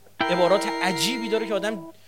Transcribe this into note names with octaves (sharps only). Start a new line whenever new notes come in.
E4 A#4 G5 C7